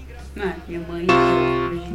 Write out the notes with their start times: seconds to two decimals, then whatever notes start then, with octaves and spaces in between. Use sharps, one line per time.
1.09 C3 F4 C#6 E7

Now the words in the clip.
É? Minha mãe e eu, virginianos.